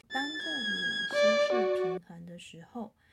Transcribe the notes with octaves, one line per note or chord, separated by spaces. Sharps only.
A6
G#6
D5
F#4